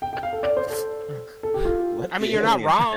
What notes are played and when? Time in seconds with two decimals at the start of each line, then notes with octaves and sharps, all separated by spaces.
0.02 G5
0.13 G5
0.23 F5
0.33 A4
0.43 D5
0.57 C5
0.70 A4
1.43 A4
1.54 G4
1.65 F4